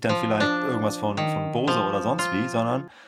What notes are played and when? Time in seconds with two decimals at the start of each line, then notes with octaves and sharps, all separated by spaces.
0.09 F3
0.40 D4
1.17 D#3
1.67 F3
2.19 F4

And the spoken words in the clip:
dann vielleicht irgendwas von, von Bose oder sonst wie, sondern